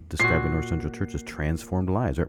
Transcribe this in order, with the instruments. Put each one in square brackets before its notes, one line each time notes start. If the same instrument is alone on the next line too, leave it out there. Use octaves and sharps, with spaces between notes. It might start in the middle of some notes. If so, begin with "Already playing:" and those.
[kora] A#2 F#4 [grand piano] C7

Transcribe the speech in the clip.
describe in North Central Church as transformed lives, right?